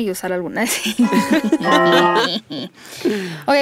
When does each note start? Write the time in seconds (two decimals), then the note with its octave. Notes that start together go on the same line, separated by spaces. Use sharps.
1.02 C#4 B4
1.64 F3 E4 G4 D5 C6 A#6
1.96 D#5 G#5 A5 F7